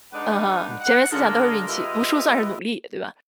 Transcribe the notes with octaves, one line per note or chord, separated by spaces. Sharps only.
G#3 D4 D#4 B4 F#5
F#5
D3 G#3 F4 A4 A#4
G#3 E4 F4 G4 B4 D#5